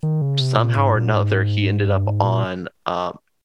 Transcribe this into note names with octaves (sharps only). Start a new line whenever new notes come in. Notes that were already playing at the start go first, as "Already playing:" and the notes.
D#3
C#3
C3
A#2
G#2
A#2
G#2
G2
G#2
A#2